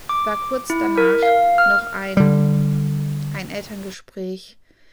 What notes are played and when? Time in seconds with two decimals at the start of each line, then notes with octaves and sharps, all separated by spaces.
0.09 D6
0.70 E4
0.98 A#4
1.23 F5
1.58 F6
2.17 D3 G3